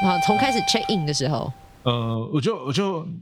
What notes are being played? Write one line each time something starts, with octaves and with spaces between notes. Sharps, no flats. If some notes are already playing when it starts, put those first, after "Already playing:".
Already playing: G5